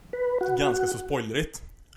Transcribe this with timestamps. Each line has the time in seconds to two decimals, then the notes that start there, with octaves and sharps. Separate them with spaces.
0.13 B4
0.41 F#4